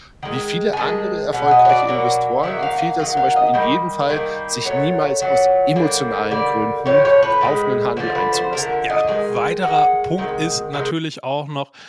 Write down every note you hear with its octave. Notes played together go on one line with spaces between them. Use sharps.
D#3 G#3
G#5
D#3 G#3 A5
B2 F#3
D#5
C#5
D5
B2 F#3 A#3
D#3 F#3 A#3 E5
F5
F5
D#3 F#3
F5
D#5
D#3 G3 A#3
D#3 G3 A#3
A#2 F#3 A3 C#5
A#2 F#3 A3
D3 G3 A#3
D3 G3 A#3 D5
A2 F3 C#5
C#5
B4
A2 F3 G#3
D3 F3 A3 C5
B4
C5
D3 F3 A3 A#4
D#5
D#3 G#3 G#5
D#3 G#3 F#5
C3 D#3 G#3
C3 D#3 G#3